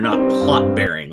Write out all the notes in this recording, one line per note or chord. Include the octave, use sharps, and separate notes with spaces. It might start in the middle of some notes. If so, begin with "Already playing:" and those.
D#4
G3 C4
G2
G3